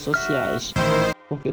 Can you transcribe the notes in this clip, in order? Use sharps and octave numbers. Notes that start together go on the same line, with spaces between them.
F#4 E5 F6
A1 A#2 D#3 E4 C5